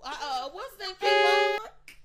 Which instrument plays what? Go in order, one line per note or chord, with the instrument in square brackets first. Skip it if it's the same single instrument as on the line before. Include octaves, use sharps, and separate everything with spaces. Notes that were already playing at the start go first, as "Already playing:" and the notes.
[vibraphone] G4 C#5 [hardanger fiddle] G#4